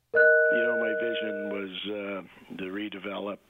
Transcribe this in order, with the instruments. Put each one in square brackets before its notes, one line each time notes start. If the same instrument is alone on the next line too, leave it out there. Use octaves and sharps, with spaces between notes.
[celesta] A#4 D#5 F#6